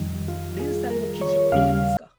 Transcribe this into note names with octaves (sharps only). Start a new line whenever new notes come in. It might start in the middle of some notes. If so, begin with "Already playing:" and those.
Already playing: F2 D#3 G3
F4
G#4
A#4
C#5
D#2 C#3 G3 F5